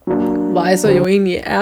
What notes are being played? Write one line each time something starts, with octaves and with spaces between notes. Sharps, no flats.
F#3 A#3 D4
D3 G3 C4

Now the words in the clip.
Wiser jo egentlig er.